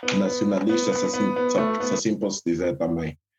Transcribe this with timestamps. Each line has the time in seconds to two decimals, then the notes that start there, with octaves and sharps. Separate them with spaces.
0.03 B3
0.25 B3
0.69 B3
0.92 B3
1.14 B3
1.36 B3
1.58 A3
1.80 B3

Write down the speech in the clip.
nacionalista, se assim, se assim posso dizer também.